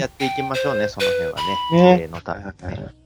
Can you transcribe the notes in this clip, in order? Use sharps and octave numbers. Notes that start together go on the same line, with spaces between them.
G5
C5
B4
B5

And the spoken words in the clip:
やっていきましょうね、その辺はね。ねのためにはい。